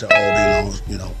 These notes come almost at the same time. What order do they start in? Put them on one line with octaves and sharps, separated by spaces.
E5 G#5 G#4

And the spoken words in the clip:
there all day long, you know,